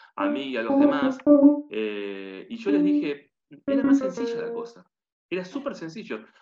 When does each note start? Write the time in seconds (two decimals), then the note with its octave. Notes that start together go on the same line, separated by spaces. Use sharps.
0.20 D4
0.70 C#4
0.80 D4
0.85 C#4
1.02 C4
1.27 D4
1.35 C#4
1.43 D4
2.68 D4
3.68 C#4
3.84 C#4
4.01 C4
4.17 A#3